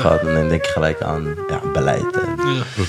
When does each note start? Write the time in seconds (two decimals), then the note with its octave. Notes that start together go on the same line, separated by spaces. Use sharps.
0.08 D5
0.25 C#5
0.42 C5
0.59 C#5
0.76 B4
0.94 A#4
1.10 G#4
1.24 G#4
1.36 G#4
1.40 G4
1.61 G4
2.01 F4
2.12 F#4
2.25 E4
2.37 F4